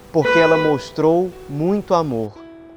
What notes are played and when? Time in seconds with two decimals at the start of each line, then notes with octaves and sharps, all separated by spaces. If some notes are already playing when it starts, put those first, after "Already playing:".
0.23 B4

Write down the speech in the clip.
porque ela mostrou muito amor.